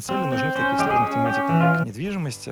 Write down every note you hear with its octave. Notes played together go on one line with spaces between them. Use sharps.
C4
C4
C#4 C5
G#3 G4
G#4
C#4
C#4 G4
E3
F4